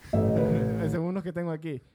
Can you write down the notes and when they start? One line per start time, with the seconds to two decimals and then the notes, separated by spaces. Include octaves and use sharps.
0.13 A1 A2 E3 A3 E5
0.28 D#5
0.38 B4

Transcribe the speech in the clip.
eh, según los que tengo aquí.